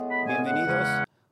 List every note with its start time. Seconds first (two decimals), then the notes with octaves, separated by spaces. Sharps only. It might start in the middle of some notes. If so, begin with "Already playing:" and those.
Already playing: A2 G#3 B3
0.11 B5
0.28 G#5
0.47 F#5
0.65 E2 C#3 G#3 C#4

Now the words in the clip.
bienvenidos.